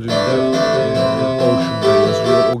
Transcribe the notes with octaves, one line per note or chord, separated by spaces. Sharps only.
E3 A3 D4
C3
E3 A3 D4
C3
E3 C4
C3
E3 C4
E3
A3 E4 G4
E3
A3 E4 G4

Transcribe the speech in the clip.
Dündar e, koğuşunda yazıyor. O